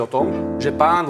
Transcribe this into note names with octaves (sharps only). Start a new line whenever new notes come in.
F2 E3 A3 D4